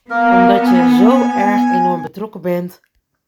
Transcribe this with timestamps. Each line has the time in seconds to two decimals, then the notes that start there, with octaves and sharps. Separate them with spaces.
0.10 A#3 B3 A#4
0.67 G#5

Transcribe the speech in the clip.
Omdat je zo erg enorm betrokken bent